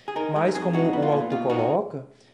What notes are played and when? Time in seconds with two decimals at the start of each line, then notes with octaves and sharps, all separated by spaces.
0.08 G#4
0.16 D#4 A#4
0.36 G#3 G#4
0.55 F2 G#4
0.73 D#4 F#4
0.93 B3
1.02 F4
1.12 A#2
1.32 B2 F4
1.49 D#4 F#4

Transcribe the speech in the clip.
Mas, como o autor coloca,